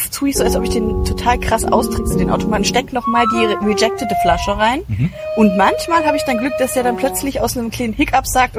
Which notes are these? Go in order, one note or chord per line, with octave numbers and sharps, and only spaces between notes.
F#3 C#4 F#4 G#4 A#4
A3 A#3 F4 G4
D#3 F#3 C#4 A#4
C#6
E6
F4
G4
F5
B5
D#5
D#5
F#3